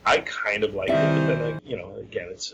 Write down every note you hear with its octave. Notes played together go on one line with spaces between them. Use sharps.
C2 D#3 E3 C5 D5 E5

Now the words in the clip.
I kind of liked it, but then I, you know, again, it's.